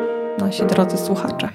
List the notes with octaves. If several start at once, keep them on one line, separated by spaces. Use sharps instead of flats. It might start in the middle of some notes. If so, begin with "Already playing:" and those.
Already playing: A#3 D#4 A#4
F3 A#3 D#4 G4 A#4
C3 F3 C4